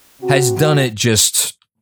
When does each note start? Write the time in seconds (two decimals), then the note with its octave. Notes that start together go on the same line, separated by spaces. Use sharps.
0.21 C3 F#4
0.57 G#2 D3 F#4